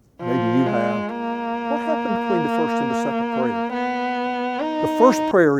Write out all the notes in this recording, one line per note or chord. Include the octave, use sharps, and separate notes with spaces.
F3
G#3
A#3
B3
D#4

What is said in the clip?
maybe you have, what happened between the first and the second prayer? The first prayer